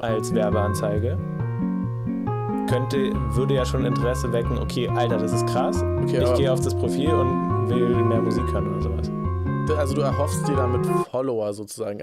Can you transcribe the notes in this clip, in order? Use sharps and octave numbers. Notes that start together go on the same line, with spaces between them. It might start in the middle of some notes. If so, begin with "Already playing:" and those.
A#2 F#4
F3 A#3
F#2 C5
D#3 F#3
F#2
D#3 F#3
A#2 A#4
F#3 A#3 C#4
A#2
F#3 A#3 C#4
A#2 G#4
G#3 C4 A#4
A#2 C5
C4
G#3
C#2 C#5
C#3 G#3 C#4
C#2 C#5
C#3 G#3 C#4
C#5
C#2 C5
C3 F3
C#2 C#5
C3 F3
A#2 F4
F#3 C4 D#4
A#2 F4
F#3 C4
F2 D#4
C#3 F3 A#3 D#4
F2
C#3 F3 A#3
F#2
F3 C4
F#2 F4
F3 C4
G#2 F#4
F3 A#3 C#4 F#4
G#2 F4
F#4
F3 A#3 C#4 F#4
C5
D#2 C#5
D#3 G#3
D#2
D#3 G#3
F2 C5
C#3 G#3 C#4 C5
F2 C#5
C#3 G#3 C#4
F#2 C5
A#4
D#3 F#3
G#4
F#2 F#4
G#4
D#3 F#3
F4